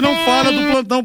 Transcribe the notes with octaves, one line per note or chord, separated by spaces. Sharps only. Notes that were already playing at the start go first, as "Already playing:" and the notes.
E4
D4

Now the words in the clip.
não fala do plantão